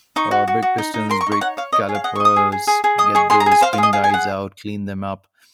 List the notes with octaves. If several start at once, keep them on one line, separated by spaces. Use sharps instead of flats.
D#4 C#6
F#4
F#4
F#4
D#4
D#4
A#4 C6
C#6
D#4
C#6
C#5 F#5
C#5 F5
C#5 D#5
G#4
F5
D#5 F#5
C#6
D#5 D#6
G#4
G#4
G#4
G#4
D#5 D#6
G#4 C#6
G#4 C6
A#5
G#4
G#5
C5 F5
F5
G#4 D#5
G#4 F5
G#5
G#4 F#5